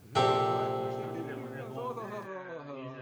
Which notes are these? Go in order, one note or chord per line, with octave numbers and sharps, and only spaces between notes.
A#1 C3 G4 A4 E5 D6